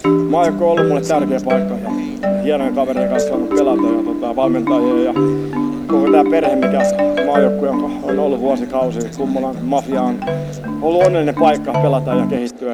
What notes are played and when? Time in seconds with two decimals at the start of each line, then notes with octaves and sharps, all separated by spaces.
0.04 E3 D4 G4
0.41 G3 D4
0.77 E3 G4 B4
1.14 G3 D4
1.50 G3 B4 E5
1.87 B3 D4
2.23 G3 D5 G5
2.60 B3 D4
2.96 G3 D5 G5
3.15 A4 D5
3.33 D4 E4
3.51 D4 G4
3.69 G3 E4
3.79 D4
3.89 E4
4.06 D4
4.42 D3 E4
4.67 D4
4.80 B3 D4
4.91 E4
5.16 D3 D4 G4
5.53 B3 D4
5.89 G3 E4
6.07 D4 G4
6.26 D4
6.44 D5 G5
6.62 G3 B4 E5
6.80 D5 G5
6.99 D4 D5 G5
7.17 B4 E5
7.35 G3 A4 D5
7.71 B3 D4
8.08 G3 G4 B4
8.45 B3 D4
8.81 E3
9.18 G3 B3 D4
9.54 E3
9.92 G3 B3 D4
10.22 G5
10.27 D3 B4 E5
10.64 A3 D4
11.01 D3 B4 E5
11.37 A3 D4
11.74 D3 E5 A5
12.11 G3 B3 D4